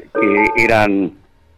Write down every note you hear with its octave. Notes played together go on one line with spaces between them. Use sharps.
E4 A4 C#5
A5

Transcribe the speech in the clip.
que eran